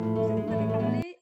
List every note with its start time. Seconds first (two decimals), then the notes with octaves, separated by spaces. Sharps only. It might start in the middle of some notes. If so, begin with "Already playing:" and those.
Already playing: A2 F3
0.15 A3
0.27 G#3
0.37 G#3
0.47 A2 E3 A3
0.58 G#3
0.69 A3
0.79 G#3 B3